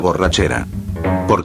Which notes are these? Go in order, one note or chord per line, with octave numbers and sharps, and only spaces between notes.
E2
F#2
G2
F#2
E2
F#2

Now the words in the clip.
borrachera. ¿Por